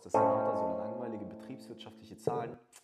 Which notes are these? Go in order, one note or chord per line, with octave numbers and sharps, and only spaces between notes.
A2 C#4 A4 C5 D#5 G#5